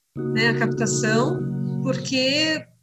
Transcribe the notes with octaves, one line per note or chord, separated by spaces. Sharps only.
C#3 A#3 D#4 F#4
C#3 A#3 D#4 F#4
C#3 F#3 A#3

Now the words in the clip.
né, a captação, porque